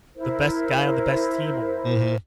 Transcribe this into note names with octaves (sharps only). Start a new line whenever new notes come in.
E4 A#4 C5